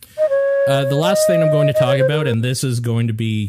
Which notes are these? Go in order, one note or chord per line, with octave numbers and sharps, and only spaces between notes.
D#5
C#5
D#5
D#5
C#5
C5
A#4